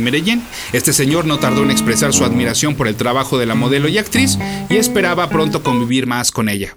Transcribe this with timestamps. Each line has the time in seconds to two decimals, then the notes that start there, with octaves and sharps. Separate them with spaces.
1.34 A3 D#4
2.12 F#2
3.54 C#3
4.15 G2
4.40 G3
4.71 B3
5.31 G#3
5.66 B4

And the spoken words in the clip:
Medellín. Este señor no tardó en expresar su admiración por el trabajo de la modelo y actriz y esperaba pronto convivir más con ella.